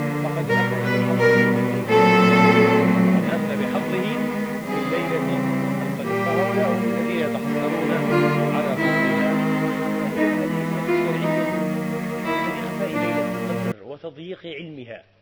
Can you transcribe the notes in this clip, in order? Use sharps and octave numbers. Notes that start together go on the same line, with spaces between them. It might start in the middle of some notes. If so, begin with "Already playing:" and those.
Already playing: D3 F3 A#3
B2 G3 B3 A#4
B4
A#4
A#2 F#3 A3 C4 A4
D#3 G#3 B3
C#3 E3 G3 C4 G#4
A#2 G3 A#3 G4
D3 G3 A#3
F4
D#3 G#3 C4 E4
E3 G#3 B3 D#4
F4
D#4
D#3 F#3 A#3
E4
A#2 F#3 A#3 D4